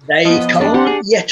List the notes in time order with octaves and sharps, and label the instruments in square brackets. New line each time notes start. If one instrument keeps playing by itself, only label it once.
[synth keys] F3 B3 [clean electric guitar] D#5
[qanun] D4 D5
[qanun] G4 [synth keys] F#5
[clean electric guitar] G#4